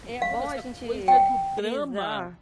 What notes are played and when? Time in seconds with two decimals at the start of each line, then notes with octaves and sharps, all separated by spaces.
0.22 F5
1.08 G5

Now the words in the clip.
É bom a gente coisa do drama frisar.